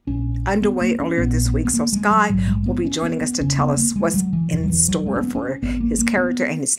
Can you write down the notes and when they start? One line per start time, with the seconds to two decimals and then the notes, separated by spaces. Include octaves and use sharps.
0.07 A#1 A#2 C#4
0.62 B3
0.81 A#3
1.00 C#4
1.18 A#1 A#2 B3
1.46 B3
1.65 B3
1.74 A#3
1.93 G#3
2.11 F#3
2.29 A#1 G#2 F#3
2.48 G#3
2.66 B3
2.85 C#4
3.03 B3
3.21 B3
3.40 E1 E2 C#3 C#4
3.58 B3
3.77 A#3
3.96 G#3
4.14 F#3
4.33 E3
4.51 E1 E2 B2 E3
4.63 F#3
4.70 E3
4.88 F#3
5.06 G#3
5.16 C#4
5.21 B3
5.35 C#4
5.62 G#1 G#2 B3
5.81 A#3
5.99 A#3
6.18 B3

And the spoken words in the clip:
underway earlier this week. So Skyh will be joining us to tell us what's in store for his character and his